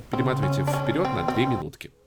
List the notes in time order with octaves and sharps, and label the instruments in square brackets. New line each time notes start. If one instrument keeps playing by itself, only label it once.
[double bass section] C#3 [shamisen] C4
[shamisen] C#4
D4
C#4
[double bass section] B2 [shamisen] C4
[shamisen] C4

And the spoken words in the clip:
Перематывайте вперед на две минутки.